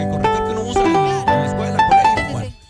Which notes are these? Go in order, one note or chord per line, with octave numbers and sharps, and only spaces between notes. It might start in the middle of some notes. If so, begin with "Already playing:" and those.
Already playing: G2 G3 B3
A4
G4
E4
G4
G2 D3 B3 D4 A5
A5
G5
A5
E5